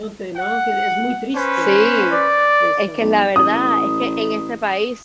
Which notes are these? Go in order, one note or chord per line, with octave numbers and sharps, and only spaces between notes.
F#5
C#4 B4 C5
D5
B1
A1 D#6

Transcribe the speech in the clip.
note, ¿no? Que es muy triste. Sí, es que la verdad es que en este país